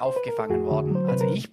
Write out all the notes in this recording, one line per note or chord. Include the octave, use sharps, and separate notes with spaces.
C5
B4
A#4
A4
F2 F#4 G#4
D3
F#3 C5
C3 B4
A#4